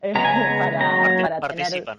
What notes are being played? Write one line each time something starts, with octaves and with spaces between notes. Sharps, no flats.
C#3 G#3 B3 A#5
G#5
A#5
F#3 A#3 C#4 A#5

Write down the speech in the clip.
para, para participan.